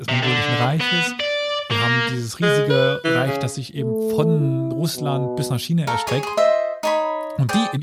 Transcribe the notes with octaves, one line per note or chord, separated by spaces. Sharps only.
C3
D3
B3
D5
A#3
G#3
B4
E3
C#3
A3
E4
B2
A4 F5 A#5 C#6
G#4 C#5 G#5
G#4 C6
F4 C5 D#5 E5
D#4 C#5 B5
G#4 C5 D5 G5